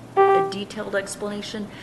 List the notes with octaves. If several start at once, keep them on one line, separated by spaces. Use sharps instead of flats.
G4